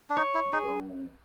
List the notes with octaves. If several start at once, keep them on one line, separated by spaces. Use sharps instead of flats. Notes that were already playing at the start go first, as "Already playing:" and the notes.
D4
D#4 C#5
E4
D#4 G#4